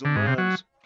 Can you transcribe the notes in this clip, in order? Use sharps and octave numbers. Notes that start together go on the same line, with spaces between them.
D3
G#2
C3
F#3